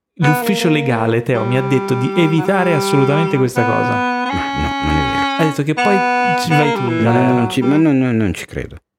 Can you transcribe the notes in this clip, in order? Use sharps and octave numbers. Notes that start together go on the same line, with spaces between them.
B3
A#3
A#3
G3
F#3
G3
B3
B3
C#4
B3
B3
A#3
G3
E3
F#3
G3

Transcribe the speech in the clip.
L'ufficio legale, Teo, mi ha detto di evitare assolutamente questa cosa. Ma no, non è vero. Ha detto che poi ci vai tu in No, galera. non ci- ma no, no, non ci credo.